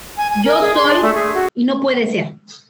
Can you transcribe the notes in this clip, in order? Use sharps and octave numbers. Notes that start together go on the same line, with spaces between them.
G#5
G#5
A#4
G#4
C6
D4
A3
G#4
F#4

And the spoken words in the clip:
yo soy y no puede ser,